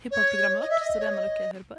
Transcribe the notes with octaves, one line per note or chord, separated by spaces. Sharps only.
C#5
D#5
E5
D#5
C#5
D#5